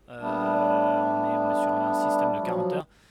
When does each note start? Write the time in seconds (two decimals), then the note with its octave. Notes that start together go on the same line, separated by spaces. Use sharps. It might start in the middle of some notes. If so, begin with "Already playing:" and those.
0.20 G3 A3 B3 D4
2.40 F3 F#3